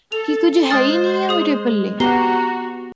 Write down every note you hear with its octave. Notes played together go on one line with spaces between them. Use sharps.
A4 F7
G#3 C5 D#6 F6 A6
G#4 D#6
B3 F#4 G4 A#5 C7 G7